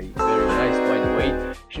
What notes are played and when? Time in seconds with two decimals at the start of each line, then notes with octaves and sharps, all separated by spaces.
0.19 C4 D#4 F#4 G#4 A4 C5 E6
0.49 B4 C5 D5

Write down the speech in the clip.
e very nice by the way, și